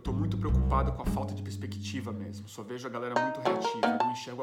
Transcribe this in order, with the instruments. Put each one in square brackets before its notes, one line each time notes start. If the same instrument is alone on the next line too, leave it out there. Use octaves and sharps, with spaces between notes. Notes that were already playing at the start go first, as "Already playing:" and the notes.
[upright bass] G#1 F#2
C2 F#2
G2 G#3
[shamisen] D#4
E3 F#3 A3
A#4
A#3 B3 D#4
A5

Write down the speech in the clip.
tô muito preocupado com a falta de perspectiva mesmo. Só vejo a galera muito reativa. Não enxergo